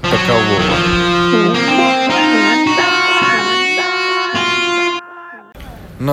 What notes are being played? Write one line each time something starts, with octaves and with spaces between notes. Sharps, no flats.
F3
F#3
D#3
F3
A#3
C4
D#4
F#4
F#4
F4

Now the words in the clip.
такового. Ну,